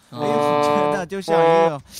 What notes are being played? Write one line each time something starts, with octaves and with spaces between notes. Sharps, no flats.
D3
E3